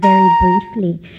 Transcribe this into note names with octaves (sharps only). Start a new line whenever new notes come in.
A#5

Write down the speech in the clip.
very briefly.